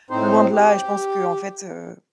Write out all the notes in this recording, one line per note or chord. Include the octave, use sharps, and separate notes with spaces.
A2 C4 D#4 C5
G4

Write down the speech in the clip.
loin de là. Et je pense que en fait, euh,